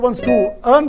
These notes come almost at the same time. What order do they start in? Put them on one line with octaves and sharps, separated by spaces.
C#5 E5 D#5